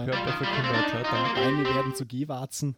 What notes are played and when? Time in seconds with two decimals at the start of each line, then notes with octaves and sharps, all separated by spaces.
0.12 G3 F4
0.27 D#3
0.43 G3 F4
0.53 A3
0.64 C4
0.73 D4 D#4
1.04 D#4 F4
1.15 C4
1.25 A#3
1.35 C4 G4
1.65 C4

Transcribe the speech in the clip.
im Körper verkümmert. Ja, dank Beine werden zu Gehwarzen.